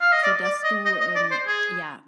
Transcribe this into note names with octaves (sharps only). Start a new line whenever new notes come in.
F5
D#5
D5
D5
D#5
D#5
D#5
D5
C5
G#4